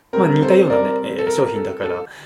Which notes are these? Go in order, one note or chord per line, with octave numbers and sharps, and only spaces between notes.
C3 G3 C4 A#4
A4 C5
A#4 D5
A4
A#4
A4
A4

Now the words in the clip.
まあ似たようなね、えー、商品だから、